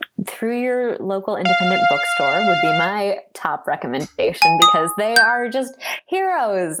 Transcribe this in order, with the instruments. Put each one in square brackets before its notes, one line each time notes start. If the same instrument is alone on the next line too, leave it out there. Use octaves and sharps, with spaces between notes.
[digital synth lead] F5
[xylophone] G#5
D#6
G6